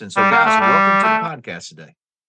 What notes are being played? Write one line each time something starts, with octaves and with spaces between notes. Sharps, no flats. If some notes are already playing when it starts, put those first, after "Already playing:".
G3
A#3
A3
G3
A3